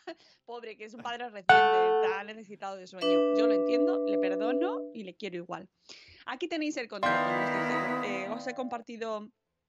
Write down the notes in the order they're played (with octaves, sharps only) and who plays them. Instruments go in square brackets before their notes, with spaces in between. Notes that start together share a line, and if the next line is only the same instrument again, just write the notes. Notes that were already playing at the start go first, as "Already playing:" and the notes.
[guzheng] A3 [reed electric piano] F#5
[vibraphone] D4 B4 E5
[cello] D#3 E4 [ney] B3 [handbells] D5 F5 G5 [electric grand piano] C6 G6